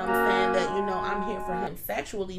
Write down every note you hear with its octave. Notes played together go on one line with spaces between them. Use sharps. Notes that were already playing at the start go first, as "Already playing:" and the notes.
Already playing: A#3 C#4 F#4
A#5
G#5
G#3 F#4
A#3 C#4 F#4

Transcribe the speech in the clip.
I'm saying, that, you know, I'm here for him sexually.